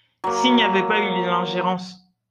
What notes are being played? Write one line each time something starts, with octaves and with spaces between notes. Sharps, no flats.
F#3 A#3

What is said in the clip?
s'il n'y avait pas eu l'ingérence